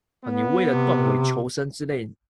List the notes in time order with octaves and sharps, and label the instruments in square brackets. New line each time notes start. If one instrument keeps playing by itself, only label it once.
[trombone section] B3
[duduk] C3